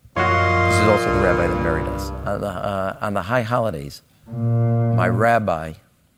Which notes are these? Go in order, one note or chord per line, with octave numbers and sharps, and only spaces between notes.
F#2 A#2 F3 F#4 C#5 D#5 F5 C6
C2 G2
A#2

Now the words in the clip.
this is also the rabbi that married us. On the, uh, on the high holidays, my rabbi